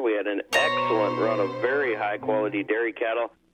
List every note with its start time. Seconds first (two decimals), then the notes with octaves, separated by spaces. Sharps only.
0.53 B2 B3 C5 C#5 A#5
2.21 C3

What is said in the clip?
We had an excellent run of very high quality dairy cattle.